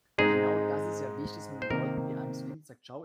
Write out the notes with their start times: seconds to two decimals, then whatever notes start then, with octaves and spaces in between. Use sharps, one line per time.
0.18 G#2 G#3 C4 D#4 G#4
1.62 C5
1.70 C3 D#3 A#3 A#4